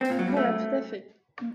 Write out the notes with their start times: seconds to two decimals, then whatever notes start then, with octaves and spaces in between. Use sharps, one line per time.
0.01 C4
0.10 A#2
0.19 F#3
0.28 G2
0.37 A3